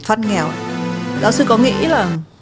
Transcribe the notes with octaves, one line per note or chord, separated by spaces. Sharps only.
A2 F3 B3 A4
B4
E2 D3 G3 C4
A4 C5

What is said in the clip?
thoát nghèo ấy. giáo sư có nghĩ là